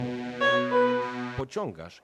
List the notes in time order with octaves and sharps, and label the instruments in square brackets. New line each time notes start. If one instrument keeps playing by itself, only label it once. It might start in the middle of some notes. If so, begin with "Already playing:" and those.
Already playing: [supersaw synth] B2
[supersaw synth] B2 [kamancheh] C#5
[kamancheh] B4
[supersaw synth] B2